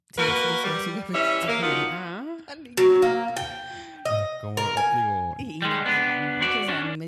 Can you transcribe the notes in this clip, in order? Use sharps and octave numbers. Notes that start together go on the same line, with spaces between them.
A#3 F#4 A#4 B4
G3
E3 G3 C#4 E5
A#3
F3 F#3 B3 D#4 F4
F#3
A#3
G5
D#5
A#4
G#5
G3 G#3
B3 D4
F#4 D5
C#4 D4